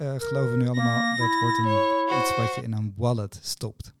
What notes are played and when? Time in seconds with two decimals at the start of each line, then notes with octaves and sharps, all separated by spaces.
0.20 A#4
0.74 A#3 A#6
1.20 E4
1.66 C#5
2.06 F#4 C5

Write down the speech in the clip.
geloven we nu allemaal dat wordt een, iets wat je in een wallet stopt.